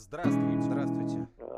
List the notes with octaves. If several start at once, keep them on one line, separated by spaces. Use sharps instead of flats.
B2 E3 G#3 C#4 D#4